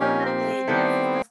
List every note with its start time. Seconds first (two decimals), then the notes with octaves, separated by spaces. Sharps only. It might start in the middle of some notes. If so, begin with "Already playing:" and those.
Already playing: A#2 F3 A#3 C#4 D#4 G4
0.26 C4
0.67 D#3 G3 B3 E4 A4